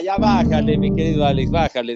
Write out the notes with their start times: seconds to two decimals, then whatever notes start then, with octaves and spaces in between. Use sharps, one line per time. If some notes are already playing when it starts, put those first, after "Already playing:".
0.18 D2 A#3
0.39 E1
0.46 A3
0.59 D3
0.73 G3
0.80 E1
1.00 D3
1.21 E1
1.41 D2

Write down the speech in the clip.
ya, bájale, mi querido Alex, bájale